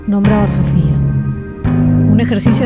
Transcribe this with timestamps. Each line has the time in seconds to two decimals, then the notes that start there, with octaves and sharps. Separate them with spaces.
0.24 F1 C#2 A2 C3
1.64 G#1 B3
2.45 C3 G3 A3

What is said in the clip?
nombraba a Sofía. Un ejercicio